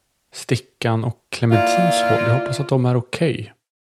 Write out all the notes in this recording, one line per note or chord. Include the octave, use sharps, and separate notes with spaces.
A#3 E4 F4 D5